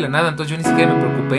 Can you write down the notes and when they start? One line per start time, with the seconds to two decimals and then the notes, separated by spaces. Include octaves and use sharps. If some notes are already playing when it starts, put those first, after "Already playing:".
Already playing: B3
0.64 C#3 E3 B3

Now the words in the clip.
la nada, entonces yo ni siquiera me preocupé